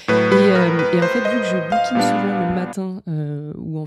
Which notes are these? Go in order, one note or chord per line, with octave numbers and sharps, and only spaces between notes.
A2 F#3 A3 B4
B4
A#4
B4
C5
D#5
F5
A#2 G3 B3 D4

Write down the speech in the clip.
Et, euh, et, en fait, vu que je bouquine souvent le matin euh, ou en